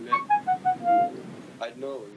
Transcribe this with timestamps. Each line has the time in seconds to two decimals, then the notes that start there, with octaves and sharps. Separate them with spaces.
0.13 C#6
0.30 G#5
0.47 F#5
0.65 F#5
0.83 F5